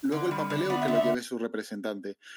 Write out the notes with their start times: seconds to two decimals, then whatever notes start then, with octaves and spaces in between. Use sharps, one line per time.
0.12 D3
0.31 G3
0.50 D3
0.70 B3 D5
0.81 E5
0.88 D3
0.95 E5